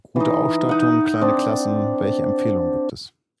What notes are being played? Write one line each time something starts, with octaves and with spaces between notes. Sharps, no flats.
E3 D#4
D#4 F#5
C4 D4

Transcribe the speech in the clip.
Gute Ausstattung, kleine Klassen? Welche Empfehlungen gibt es?